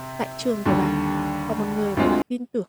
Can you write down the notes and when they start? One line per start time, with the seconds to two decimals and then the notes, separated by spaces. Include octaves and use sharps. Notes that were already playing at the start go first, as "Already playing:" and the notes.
Already playing: C3 C4
0.66 D#2 D3 G3
1.97 D2 D3 G#3 C4 F4